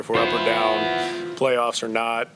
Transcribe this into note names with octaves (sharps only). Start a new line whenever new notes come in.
B3 E4 F4 C5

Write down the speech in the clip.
if we're up or down, playoffs or not.